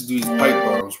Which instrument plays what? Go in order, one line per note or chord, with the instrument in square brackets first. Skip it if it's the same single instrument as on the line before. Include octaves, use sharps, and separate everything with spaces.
[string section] A#3 G4 D5